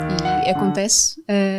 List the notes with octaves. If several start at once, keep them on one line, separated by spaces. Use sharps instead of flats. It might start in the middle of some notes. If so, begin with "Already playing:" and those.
Already playing: D#2 D#3
F#5
D3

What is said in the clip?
e acontece